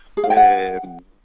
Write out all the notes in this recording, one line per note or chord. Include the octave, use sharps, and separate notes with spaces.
G#4
F5
G5
F#5